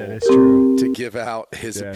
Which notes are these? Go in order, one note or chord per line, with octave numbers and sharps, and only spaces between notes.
C4 G4 A#4